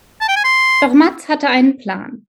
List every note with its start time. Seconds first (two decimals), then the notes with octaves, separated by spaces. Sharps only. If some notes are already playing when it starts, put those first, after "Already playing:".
0.21 A5
0.29 G5
0.36 G#5
0.44 C6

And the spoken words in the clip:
Doch Mats hatte einen Plan.